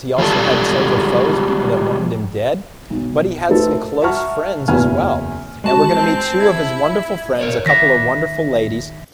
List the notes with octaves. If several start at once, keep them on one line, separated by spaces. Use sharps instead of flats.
F3 G3 G#3 A4
B1
A3 D#4 A4 B4 C5
A#4
E5 F#5 A5 A#5 C#6 F6
F#1 E2 E4 B4 G#5 F6
G#3 F#4 A5
C4
E4 G#6
A#4 C#5 D5
D#3 E5 A#6 B6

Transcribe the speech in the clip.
He also had several foes, people that wanted him dead. But he had some close friends as well. And we're going to meet two of his wonderful friends, a couple of wonderful ladies.